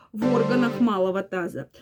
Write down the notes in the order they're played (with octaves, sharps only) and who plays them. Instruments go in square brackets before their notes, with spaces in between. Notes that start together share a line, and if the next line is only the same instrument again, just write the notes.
[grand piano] D3 D4 [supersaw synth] G3 [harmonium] C5